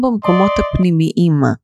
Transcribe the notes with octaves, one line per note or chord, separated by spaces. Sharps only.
D5 D#5 C6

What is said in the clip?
במקומות הפנימיים